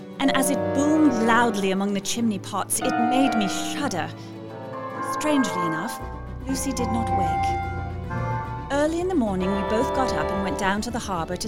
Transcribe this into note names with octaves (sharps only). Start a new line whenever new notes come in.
D#3 F#3 D5 F5
D#4 A4 A#4 D#5 F5 F#5
B4 C#5 D#5 F5 G5
C3
C#5 D5 A5 C6
E3 C#4 C5
A3 D#5
C5 G5
F3 B3 F4 C5 G#5
F#2 C#4 G5 B5
C#4 F#5 G5
F2 F5
E1 A#2 D#3 A#3 D4 F4 C5
F3 G3 D4 E4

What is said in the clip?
and as it boomed loudly among the chimney pots, it made me shudder. Strangely enough, Lucy did not wake. Early in the morning, we both got up and went down to the harbour to